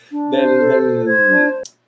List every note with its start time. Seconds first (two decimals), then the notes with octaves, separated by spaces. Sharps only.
0.11 D4
0.34 C5
0.58 A4
0.81 C5
1.05 C5 G#6
1.28 D4